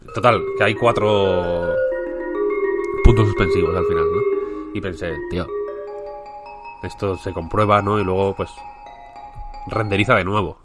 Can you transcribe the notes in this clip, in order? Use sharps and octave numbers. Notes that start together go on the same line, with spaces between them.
A#4
G4
G4
D#4
F4
G#4
A#4
C5
D5
C5
C5
F4
D#4
F4
G#4
G4
F4
G4
G4
F4
G4
G#4
A#4
G#4
G#4
G4
D#4
F4
G#4
D5
G#5
G#5
G#5
A#5
A#5
G#5
A#5
G#5
A#5
G5
G#5
A#5
G#5
A#5
G#5
F5
G#5
G#5
G5
F5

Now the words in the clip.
Total, que hay cuatro puntos suspensivos al final, ¿no? Y pensé, tío, esto se comprueba, ¿no? Y luego, pues, renderiza de nuevo.